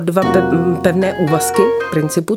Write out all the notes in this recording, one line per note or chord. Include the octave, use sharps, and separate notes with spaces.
F2 C3 F#3 A#3 F4 F#4
G#4
F#4 A#4
A#4 C#5
C5 D#5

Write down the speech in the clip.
dva pevné úvazky, principu